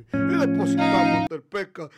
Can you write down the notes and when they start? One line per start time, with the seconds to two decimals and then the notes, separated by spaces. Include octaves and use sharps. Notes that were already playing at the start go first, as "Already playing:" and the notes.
0.14 A2 F3 C#4
0.78 D#4 F5